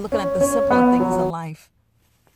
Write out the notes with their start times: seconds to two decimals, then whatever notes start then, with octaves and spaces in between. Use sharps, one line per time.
0.12 C#4
0.41 C#4
0.71 B3
1.00 F#3